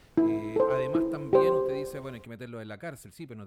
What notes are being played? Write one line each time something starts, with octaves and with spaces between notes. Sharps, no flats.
E4
A4 C5
E4
G4 C5